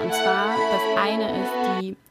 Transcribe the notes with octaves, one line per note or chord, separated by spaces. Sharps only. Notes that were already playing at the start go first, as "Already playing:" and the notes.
Already playing: A3 E4 A4
F#5
A3 C#4 E4 B5
B3 F#4 A4